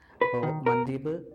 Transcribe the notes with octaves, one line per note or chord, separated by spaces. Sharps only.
B4
D#3
A#4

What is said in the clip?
അപ്പോൾ മന്ദീപ്